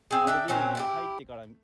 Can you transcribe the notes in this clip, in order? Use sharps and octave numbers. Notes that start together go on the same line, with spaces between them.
C4 G#4
D4 E5 G5
A#2 F#3 C4 C#4
E4 F#4 G4